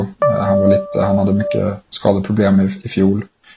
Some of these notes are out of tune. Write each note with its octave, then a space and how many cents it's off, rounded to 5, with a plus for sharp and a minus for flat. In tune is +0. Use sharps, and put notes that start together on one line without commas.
D5 -5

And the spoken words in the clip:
Eh, han var lite, han hade mycket skadeproblem i, i fjol.